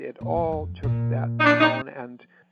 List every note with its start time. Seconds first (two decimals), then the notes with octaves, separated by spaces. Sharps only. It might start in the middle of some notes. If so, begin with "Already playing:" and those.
0.21 A#2
0.36 F2
0.52 F2
0.83 A#2
1.39 D#4
1.44 D4
1.60 D#4